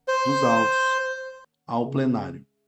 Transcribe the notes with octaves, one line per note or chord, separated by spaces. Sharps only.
C5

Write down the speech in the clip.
dos autos ao plenário.